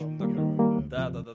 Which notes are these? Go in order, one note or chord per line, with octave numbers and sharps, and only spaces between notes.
D#3
G3 A#3
D#3
G3 A#3
D2
C3 F3